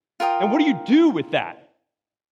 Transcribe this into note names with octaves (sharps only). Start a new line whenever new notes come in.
F4 A#4 G5 D#6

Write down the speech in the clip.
And what do you do with that?